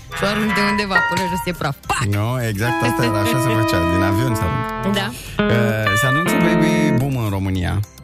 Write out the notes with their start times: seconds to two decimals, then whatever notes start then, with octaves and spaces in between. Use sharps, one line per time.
0.11 C#3 E3 D6
0.48 D3 G3 A#3 B5
0.95 A#5 F6 A#6
2.65 E4 G#5
3.06 D#5
4.30 A3
4.74 B2
5.39 G#3
5.87 D5
6.26 F3 A3 D#4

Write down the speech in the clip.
și o arunci de undeva până jos e praf. Pac! Nu, exact asta era, așa se făcea, din avion se aruncă. Da. Uh, se anunță Baby Boom în România.